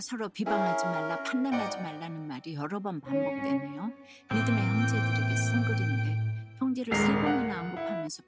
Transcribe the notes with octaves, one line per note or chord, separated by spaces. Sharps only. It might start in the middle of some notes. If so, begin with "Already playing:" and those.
C#4 E4 G#4 A#4
G#2 D5 D#5 F#5 G5 G6
C#4
A2 E3 A#3 C4 G5
D#1 G#2 G#3 A#4 C7 F7
F#5
E4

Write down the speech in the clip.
서로 비방하지 말라 판단하지 말라는 말이 여러 번 반복되네요. 믿음의 형제들에게 쓴 글인데 형제를 세 번이나 언급하면서